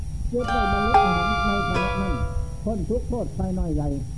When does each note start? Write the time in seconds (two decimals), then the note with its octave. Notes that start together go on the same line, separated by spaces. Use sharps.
0.44 D5 F5 G5 D6
0.94 G#4 G5
1.74 B4 C#5 E5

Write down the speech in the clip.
จิตได้บรรลุอาหารในขณะนั้นพ้นทุกโทษไปน้อยใหญ่